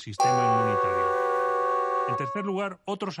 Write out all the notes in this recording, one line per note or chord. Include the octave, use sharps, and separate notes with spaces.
F#4 G4 B4 C#5 G5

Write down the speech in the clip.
sistema inmunitario. En tercer lugar, otros